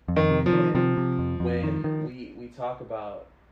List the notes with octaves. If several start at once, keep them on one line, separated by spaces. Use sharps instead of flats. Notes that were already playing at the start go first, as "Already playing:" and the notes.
F2
D#3
C3
F3
D#3
C3 F3
C3
F2
F2
D#3
D#3